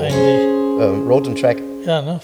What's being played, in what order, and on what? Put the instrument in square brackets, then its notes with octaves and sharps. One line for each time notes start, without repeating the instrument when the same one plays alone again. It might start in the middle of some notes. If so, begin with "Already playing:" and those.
[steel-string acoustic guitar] C#4 G#4 C5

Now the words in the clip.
eigentlich? Ähm, Road and Track. Ja, ne?